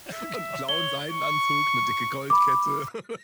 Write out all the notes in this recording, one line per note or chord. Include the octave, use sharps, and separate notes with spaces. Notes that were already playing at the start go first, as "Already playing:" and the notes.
E5
C#5 G7
C#6
B5 D6